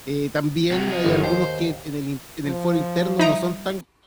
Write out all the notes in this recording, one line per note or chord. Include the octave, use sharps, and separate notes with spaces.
C3 F#4
F#3 D#5
G1
D#2 C5
F3
G3 D#4 E5 A#5 D7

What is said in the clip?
también hay algunos que en el, en el foro interno no son tan,